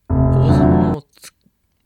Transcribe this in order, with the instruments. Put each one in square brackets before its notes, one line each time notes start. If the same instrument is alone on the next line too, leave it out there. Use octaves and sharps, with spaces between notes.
[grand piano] F1
F2 D3 F#3 A3